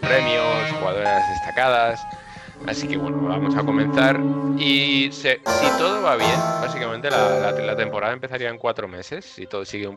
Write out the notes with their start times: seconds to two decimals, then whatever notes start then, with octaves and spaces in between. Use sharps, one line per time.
0.03 D#3 D#5
1.05 G#5
2.58 D3 C#4
5.46 A2 F4 A#4 D5
5.63 C4 A4 B4
6.20 D#3 E3 A3 F4 A4
7.11 D2 G4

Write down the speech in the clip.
Premios, jugadoras destacadas. Así que bueno, vamos a comenzar. Y si todo va bien, básicamente la, temporada empezaría en cuatro meses, si todo sigue un